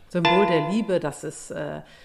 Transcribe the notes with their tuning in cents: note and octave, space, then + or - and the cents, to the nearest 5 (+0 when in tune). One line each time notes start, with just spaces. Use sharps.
F4 -35 B4 -35 A5 +0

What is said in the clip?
Symbol der Liebe, das ist, äh,